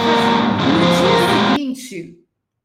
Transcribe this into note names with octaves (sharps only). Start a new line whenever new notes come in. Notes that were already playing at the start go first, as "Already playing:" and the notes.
Already playing: G#2 G3 A#3 A#4
F2 C#3 F3 G#3
C5
A#4
F4
A#2 G#3 G4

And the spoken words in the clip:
fazer. No dia seguinte,